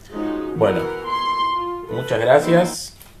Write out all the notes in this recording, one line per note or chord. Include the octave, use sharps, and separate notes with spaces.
F3 G#3 C#4 D#4 F#4
E3 B3 F#4 A#4 F#5
E4 C6
F4
A4 B4
A#3 D#4 E4 F#4 C5 G5